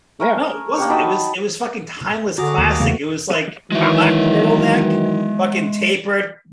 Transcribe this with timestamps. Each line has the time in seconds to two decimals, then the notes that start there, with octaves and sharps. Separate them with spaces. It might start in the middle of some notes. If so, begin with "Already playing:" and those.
0.20 A3 A#4 G#5
0.77 A#3 D4 G4 C#5
0.90 F#3 D#4 A5 B5
2.38 D3 F#4 G#4 A#5 D6
2.58 D#2 A#3
2.80 E2 C#3 A3 B3
3.72 D#3 E3 F#3 G#3 E5